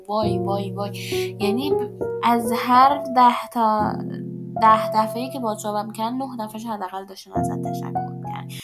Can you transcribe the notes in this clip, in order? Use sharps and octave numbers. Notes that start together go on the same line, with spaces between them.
A#2 F#3 A#3 F4
F#4
G4
G4
G#4
A#4
A#4
B4
F#5
F5
E5
C3 F3 G#3 B3
F5
E5
C3 F3 A#3 F5
F5
F#5
G#5